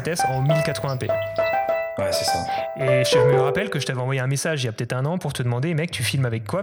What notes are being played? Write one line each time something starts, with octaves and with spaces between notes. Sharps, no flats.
G5
E5
E5
E5
G5
E5
D5
E5
G5
G5
E5
E5
D5
B4
A4
G4